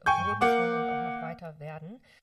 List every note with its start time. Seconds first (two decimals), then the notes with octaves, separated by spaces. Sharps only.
0.06 G5 G#5 C#6 G6
0.41 A#3 F#5 D6